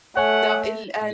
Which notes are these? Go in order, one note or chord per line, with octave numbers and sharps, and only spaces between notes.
A3 C#5 F#5 G#5